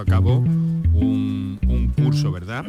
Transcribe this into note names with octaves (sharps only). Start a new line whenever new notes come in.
F#2
B2
E3
E2
C4
B1
D3